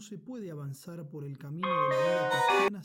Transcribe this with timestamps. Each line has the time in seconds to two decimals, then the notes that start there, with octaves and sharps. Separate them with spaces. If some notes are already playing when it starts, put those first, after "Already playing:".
1.63 C5 C6 C#6 D#6
1.91 D#4 D#5
2.06 F#5
2.30 B4 A#5
2.49 B3 C4 F#4 G4 D5 G#5